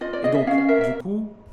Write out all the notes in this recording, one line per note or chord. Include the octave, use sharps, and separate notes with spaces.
F4 D#5
D5
G#4 D#5
E5
C#4 F5
F5
A#4 E5
E5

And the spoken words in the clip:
Et donc, du coup,